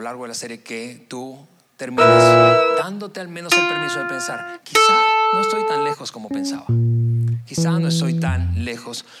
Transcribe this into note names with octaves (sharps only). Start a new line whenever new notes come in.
A#2 E4 A#4 B4 E6
F4
A4
C#4
A#2
E3
F2